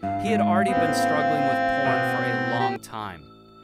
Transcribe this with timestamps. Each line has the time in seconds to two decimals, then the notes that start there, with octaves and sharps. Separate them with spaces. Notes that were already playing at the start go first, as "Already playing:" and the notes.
0.03 G2 F5
0.27 G#2
0.68 B3 C4
1.85 B2 B3
2.60 G4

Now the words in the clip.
he had already been struggling with porn for a long time.